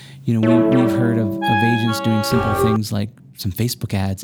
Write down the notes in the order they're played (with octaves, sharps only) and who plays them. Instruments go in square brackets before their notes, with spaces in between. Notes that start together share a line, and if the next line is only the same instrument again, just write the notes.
[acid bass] A3 [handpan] E4 C#5
[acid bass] G3
[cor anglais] G#5
C#4
[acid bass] F1 [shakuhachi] G4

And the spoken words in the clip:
you know, we we've heard of, of agents doing simple things like some Facebook ads